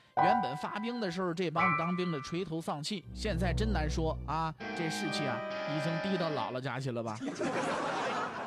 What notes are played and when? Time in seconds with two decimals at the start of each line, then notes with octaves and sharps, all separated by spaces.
0.17 F#5 G5 B5
1.57 C6 D6 E6 B6 C#7 D7
3.05 B1
4.60 G#2 A3 A#3 F#4 G5
5.05 G3 E4 F#4 D#5 D6
5.51 C#4 D4 G5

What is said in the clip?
原本发兵的时候，这帮当兵的垂头丧气，现在真难说啊！这士气啊，已经低到姥姥家去了吧？